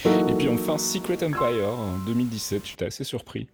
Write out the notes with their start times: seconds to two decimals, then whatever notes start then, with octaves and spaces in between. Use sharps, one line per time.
0.05 E3 F#3 A#3 D#4 F#4 A4
1.33 C6 E6 G#6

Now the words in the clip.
Et puis enfin, Secret Empire, en 2017, j'étais assez surpris.